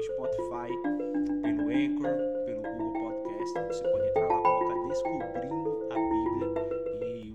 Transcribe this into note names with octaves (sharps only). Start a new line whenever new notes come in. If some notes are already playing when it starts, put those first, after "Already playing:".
Already playing: A4
C5
C5 E5
F4
F4
F4
D4 D5 F5
B4
D4
D4
D4 E5
D4 D5
D4
D4
C5 D5 F5
C5
C5
C5
E4 D5 F5
E4 E5
E4 E5 G5
C5
F4
F4
B4 D5 F5
B4
C5
C5
A4 E5 G5
F4 F5 A5
C5 G5 B5
F4
F4
C5
E4 E5 G5
B4 D5 F5
B4 D5 F5
E4
A4
C5
E4 E5 G5
E4
F4
B4
B4 E5
B4
B4
B4